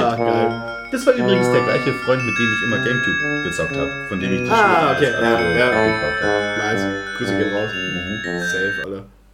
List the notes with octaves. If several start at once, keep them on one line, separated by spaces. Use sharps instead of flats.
A#2 C#7
F6
F6
F6
C#7
F6
B2 A6
C#7
D6
C#7
D6
F6
E7
G#6
G#6
C3 G#6
G#6
G#6
D3 C#7
E7
E7
C#3 G#6
G#6
E7
B2 D#7
D#7
C7
E6
G6
G6
A#2 E6
C#7
C#7
A2 A6
C#7
E6
G#2 F#6
F#6
F#6
G2 F#6
A6
F#6
G2 C#7
G#6
F7
F#2 F7
G#6
G#6
F2 A#6
G6
G6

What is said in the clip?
Ah, geil. Das war übrigens der gleiche Freund, mit dem ich immer Gamecube gezockt habe, von dem ich die Ah, Schuhe okay, alles ja, ja. abgekauft habe. Nice. Grüße gehen raus. Mhm. Safe, alle.